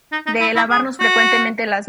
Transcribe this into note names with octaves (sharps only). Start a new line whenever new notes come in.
D#4
D#4
E4
E4
G#4
F#4